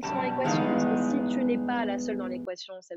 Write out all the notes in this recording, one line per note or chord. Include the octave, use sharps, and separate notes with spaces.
F#2 B2 G3 A5
E2 G2 G#3 B3 D#4 F5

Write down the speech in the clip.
qui sont dans l'équation, parce que si tu n'es pas la seule dans l'équation, ça